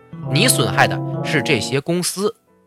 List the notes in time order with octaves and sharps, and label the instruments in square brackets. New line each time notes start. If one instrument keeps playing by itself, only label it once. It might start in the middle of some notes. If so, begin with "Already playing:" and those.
[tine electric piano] E3
[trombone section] A#2 G3 C4 E4 [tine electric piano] C#3
[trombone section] F3 C4 E4
[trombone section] A#2 G3 A#3 C#4 [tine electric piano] E3